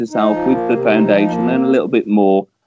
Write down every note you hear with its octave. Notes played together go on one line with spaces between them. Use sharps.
D#4
F3
A#3
C3
D#4
F3
A#3